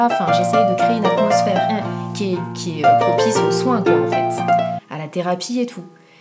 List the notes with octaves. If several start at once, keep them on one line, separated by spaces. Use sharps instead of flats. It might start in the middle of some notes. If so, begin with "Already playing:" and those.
E5 G5
A#2 F3 D5 F5
D5 F5
A#2 F3 D5 F5
A#4 D5
C5 E5
A#2 F3 D5 F5
E5 G5
A#2 F3
A#2 F3
A#2 F3 D5 F5
A#4 D5
A4 C5
A#2 F3 G4 A#4
A#2 F3 F4 A4
E5 G5
A#2 F3 G5
F5
E5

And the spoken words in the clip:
Enfin, j'essaye de créer une atmosphère Mm. qui, est, qui est euh, propice aux soins, quoi, en fait, à la thérapie et tout.